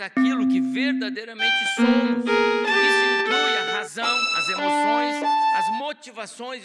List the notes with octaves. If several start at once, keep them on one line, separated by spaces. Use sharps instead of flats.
C4
G5
A#3 B3
G#4 A#4
G4 A5
A4 F#5
E6
D4
A5